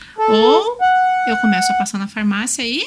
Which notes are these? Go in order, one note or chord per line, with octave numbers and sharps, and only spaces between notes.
A4
F#5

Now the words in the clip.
Ou eu começo a passar na farmácia e